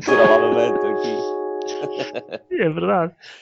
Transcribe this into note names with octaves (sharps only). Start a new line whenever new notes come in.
D#4 F#4 G#4 C#5 G#5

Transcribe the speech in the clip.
Dizer mamãe, estou aqui. É verdade.